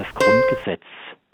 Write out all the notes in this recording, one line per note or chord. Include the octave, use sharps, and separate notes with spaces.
C5